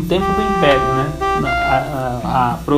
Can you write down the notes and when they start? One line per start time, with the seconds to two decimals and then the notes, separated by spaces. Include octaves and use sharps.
0.20 G4
1.21 G4
1.46 F5